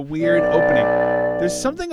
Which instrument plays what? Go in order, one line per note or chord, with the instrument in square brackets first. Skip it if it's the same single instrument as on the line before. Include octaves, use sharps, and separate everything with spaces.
[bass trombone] B1 [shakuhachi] D5